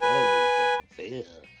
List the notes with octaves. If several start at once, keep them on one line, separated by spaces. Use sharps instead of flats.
B4 G#5